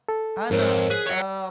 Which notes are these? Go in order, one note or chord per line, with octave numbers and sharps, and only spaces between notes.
A4
F2 G#2 A#4 C5 C#5
G#4 F#6 B6
C#5 F#5